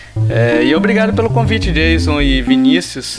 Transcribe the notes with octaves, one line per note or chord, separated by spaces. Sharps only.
A2
A#2
D#4
G3
G2
C3
F#2
A1
D#2
F2
G1
C4